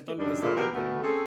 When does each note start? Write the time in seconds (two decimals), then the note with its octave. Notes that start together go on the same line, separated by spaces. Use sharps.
0.18 F#2 D#3 G3 D4
0.41 A#2 D3 G#3 A#3 E4 F4
0.55 B2 E3 G4 A#4
0.73 D2 A3 B3
1.01 C4 C#4 G#4 A4